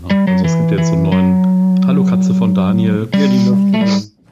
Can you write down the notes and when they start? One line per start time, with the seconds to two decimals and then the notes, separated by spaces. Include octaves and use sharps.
0.10 G3
0.27 F#3
0.44 E3
0.78 E3
1.12 F#3
3.14 G3
3.74 A3
3.81 G3